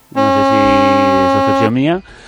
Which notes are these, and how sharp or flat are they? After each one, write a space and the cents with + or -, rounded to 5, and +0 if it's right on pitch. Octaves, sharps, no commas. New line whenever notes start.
C#4 -35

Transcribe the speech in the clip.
No sé si es obsesión mía